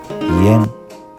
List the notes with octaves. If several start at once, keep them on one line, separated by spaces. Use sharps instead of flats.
G#3
D#4
F4
G4